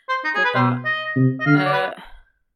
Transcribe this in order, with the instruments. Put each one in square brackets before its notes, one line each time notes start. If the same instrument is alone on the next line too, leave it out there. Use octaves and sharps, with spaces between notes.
[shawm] C5
D#4
G#4
B4
[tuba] B2 [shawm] C5
[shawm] D#5
[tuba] C3
[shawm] D#5
[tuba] D3 [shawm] F5
[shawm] F5
D5
B4